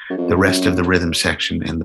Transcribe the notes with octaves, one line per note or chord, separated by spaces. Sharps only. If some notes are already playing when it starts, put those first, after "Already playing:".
F#2
F2
F#2